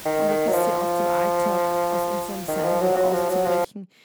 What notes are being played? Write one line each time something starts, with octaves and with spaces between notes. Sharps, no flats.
D#3
D#3
F#3
F3
D#3
F3
F#3
F#3
F3
F#3
F3